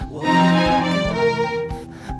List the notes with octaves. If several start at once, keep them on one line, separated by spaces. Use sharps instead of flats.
F3 C4 D#4 A#5
G#5
D5
A#4